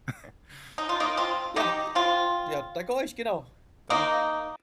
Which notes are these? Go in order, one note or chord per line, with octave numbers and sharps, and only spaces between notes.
D#4
F4
A#3 D#4
C4 F4
D#4 G4
C4 F4
A#3 D#4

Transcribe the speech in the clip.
ja, ja, danke euch, genau. Dann